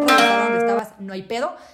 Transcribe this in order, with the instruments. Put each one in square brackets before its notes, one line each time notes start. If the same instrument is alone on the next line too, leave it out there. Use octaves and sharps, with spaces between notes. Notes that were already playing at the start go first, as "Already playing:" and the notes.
Already playing: [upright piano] D4
[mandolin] C4
A#3